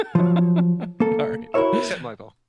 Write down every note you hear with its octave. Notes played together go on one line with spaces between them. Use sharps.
F3 F#3
A#3 A4
E4 F#4 A#4 C#5 E5